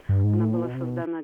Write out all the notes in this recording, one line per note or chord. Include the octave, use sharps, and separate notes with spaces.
G2
G#2
A2
A#2
B2
C3
B2